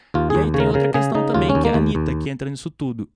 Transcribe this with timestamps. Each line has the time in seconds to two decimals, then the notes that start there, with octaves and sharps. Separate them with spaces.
0.14 D#2 F4
0.30 D#2 G#4
0.54 C#3 C#5
0.60 A#4
0.74 C#3 A#4
0.94 C#3 G#4
1.15 C#3 D#4
1.34 D#2 F4
1.50 C#4
1.55 D#2
1.65 A#3
1.74 D#2
1.95 D#2